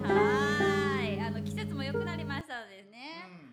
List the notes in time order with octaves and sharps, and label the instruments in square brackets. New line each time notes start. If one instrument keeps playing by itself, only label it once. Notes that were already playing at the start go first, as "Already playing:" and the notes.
Already playing: [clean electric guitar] G2 D#3 G#3 C#4
[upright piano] G4
G#4
G4
A#4